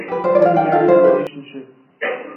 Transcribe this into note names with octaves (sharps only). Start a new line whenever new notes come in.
G4 B4
F4 C5
D5
A4
F5
D4 G5
F4 A4 F5
E4 C5
G4 B4